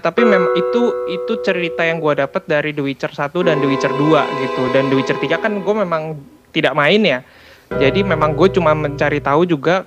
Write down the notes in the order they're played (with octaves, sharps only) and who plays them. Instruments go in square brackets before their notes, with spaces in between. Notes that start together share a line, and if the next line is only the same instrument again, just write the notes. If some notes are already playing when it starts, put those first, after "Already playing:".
[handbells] F#4 B4 D#6 E6 C7
[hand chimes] B3 G4 [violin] E4 B4 [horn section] G#4 [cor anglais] C5
[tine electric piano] A#1 B2 [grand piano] G3 [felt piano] B4 D#5